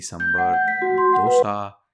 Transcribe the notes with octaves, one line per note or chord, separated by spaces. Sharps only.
G6
F#5
G6
B6
F#4
C6
F#5
B4